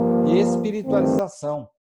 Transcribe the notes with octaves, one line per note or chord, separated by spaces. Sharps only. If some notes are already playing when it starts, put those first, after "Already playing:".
Already playing: G2 F3 A#3
G2 D#3 A3 C4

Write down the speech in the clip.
de espiritualização.